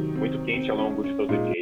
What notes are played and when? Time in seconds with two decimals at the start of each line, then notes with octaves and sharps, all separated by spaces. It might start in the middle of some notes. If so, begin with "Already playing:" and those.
Already playing: C3 D#3 F#3
0.16 C4
0.54 C4
0.78 C#4
1.04 C#4
1.29 A#2 G#3 D#4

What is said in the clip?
muito quente ao longo de todo o dia.